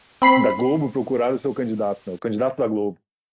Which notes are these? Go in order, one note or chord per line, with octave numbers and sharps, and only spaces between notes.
C4 B5 C7